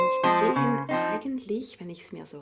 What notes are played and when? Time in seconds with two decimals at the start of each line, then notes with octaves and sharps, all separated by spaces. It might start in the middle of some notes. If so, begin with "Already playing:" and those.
Already playing: C5
0.23 F3 G#3 C4
0.56 C#3
0.89 F3 C4 D#4